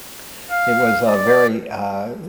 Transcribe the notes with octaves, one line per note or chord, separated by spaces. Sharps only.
F5
D5